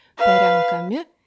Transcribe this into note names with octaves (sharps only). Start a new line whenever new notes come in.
B4 F5